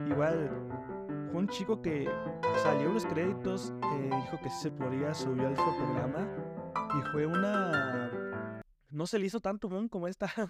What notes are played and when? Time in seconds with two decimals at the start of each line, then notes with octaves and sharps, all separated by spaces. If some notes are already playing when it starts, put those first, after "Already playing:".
Already playing: D3
0.11 D2
0.30 G3
0.50 B2
0.70 C2
0.89 G3
1.09 D3
1.28 D2
1.48 B3 B4
1.67 B2
1.87 E2
2.06 A3 C5
2.26 E3
2.43 A2 B4
2.54 C5
2.65 A3 B4 D5
2.85 F3
3.04 G2
3.24 B2
3.44 B3
3.63 B2
3.82 G3 A5 C6
4.02 E3
4.11 G5 B5
4.21 F2
4.41 F3
4.61 D3
4.80 G2
5.00 E3
5.19 C3
5.38 F2
5.58 F3 A5 C6
5.78 D3
5.97 D2
6.17 G3
6.37 E3
6.57 F2
6.76 A3 B5 D6
6.90 C6 E6
6.96 D3
7.05 E6 G6
7.15 E2
7.34 B3 E6 G6
7.54 G3 E6 G6
7.73 A2 F6 A6
7.93 B3
8.13 G3
8.32 A2